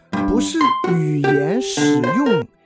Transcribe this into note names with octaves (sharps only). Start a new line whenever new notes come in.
G2
C6
F#4
G4
D3
C5
A#4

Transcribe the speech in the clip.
不是语言使用